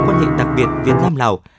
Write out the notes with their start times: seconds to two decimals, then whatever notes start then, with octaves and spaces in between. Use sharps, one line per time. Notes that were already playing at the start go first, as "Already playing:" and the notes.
Already playing: C#2 C3 D#3 C#6
0.13 C#6
0.38 C#6
0.63 D6
0.89 C3 E3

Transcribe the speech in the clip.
quan hệ đặc biệt Việt Nam Lào,